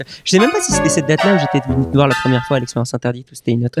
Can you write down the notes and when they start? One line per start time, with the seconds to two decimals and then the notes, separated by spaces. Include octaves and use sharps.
0.38 F4 F#5 D#6 C#7 D#7
0.70 G#1 D4 C#5
1.18 C#5 D5 E5 F#5 G5 A#5
1.69 E2
2.10 A5 D#6 F6 G6 A6 B6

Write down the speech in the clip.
Je sais même pas si c'était cette date-là où j'étais venu te voir la première fois à l'expérience interdite ou c'était une autre.